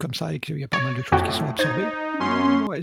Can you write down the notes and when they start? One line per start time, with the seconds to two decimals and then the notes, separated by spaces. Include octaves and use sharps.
0.73 C#5
1.12 F2 A2 F#4 G5
1.59 D#4 C5 G#6
2.20 F#2 C#4 C6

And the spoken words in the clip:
comme ça, et qu'il y a pas mal de choses qui sont absorbées, hmm, ouais,